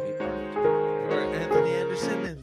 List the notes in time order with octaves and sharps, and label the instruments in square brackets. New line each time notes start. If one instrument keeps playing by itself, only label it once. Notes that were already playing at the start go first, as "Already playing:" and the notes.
Already playing: [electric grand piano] D#3 [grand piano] C5
[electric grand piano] G#3 D#4 F#4 C#5
[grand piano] G#4
[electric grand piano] D#3 [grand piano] A#4
[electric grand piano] G#3 D#4 F#4 C#5
[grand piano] G#4
[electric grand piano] C#3 [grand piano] A#4
[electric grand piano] F3 A#3 C#4